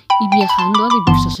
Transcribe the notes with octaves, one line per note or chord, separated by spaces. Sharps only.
G5 B5
G5
A5
B5
A5 C6
B5 D6
B5 D6
G1 G2 E3 B3 A5 C6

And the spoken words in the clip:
y viajando a diversos